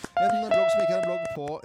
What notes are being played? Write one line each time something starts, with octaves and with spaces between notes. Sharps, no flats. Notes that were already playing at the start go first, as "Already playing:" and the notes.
F5
E5